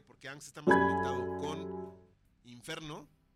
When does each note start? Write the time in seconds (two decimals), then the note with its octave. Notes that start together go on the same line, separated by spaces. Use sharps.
0.67 F#2 G3 A4 G#5 B5 G#6